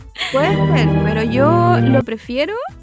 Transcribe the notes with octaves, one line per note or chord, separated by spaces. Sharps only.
E2 D#3 G3 B5
G#5
A#2 G3 A#3
G5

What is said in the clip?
Puede ser, pero yo lo prefiero